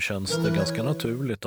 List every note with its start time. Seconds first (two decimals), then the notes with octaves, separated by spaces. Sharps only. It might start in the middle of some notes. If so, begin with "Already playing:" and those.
0.29 E3 A#4
0.43 B4
0.57 C#5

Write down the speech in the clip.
känns det ganska naturligt